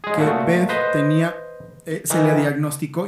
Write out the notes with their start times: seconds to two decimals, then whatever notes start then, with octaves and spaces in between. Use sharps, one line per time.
0.04 G#3 G#4
0.17 A#2 A3 F#4
0.69 B4 C5 D#5
2.10 D#3 E3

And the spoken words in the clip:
que Beth tenía, eh, se le diagnosticó,